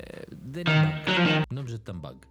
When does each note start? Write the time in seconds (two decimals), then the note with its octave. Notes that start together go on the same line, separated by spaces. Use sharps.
0.67 D#3
1.08 F#3
1.17 F3
1.26 D#3